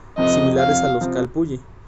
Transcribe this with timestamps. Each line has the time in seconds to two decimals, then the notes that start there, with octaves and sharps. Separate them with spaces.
0.17 F2 C3 F3 C4 D#5
0.59 F5
1.01 C3 F3 C4